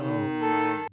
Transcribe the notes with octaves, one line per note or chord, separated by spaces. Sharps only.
D#3
A4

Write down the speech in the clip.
Oh my god.